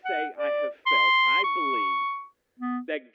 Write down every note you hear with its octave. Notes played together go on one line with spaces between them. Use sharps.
F#5
D5
C6
C#6
B3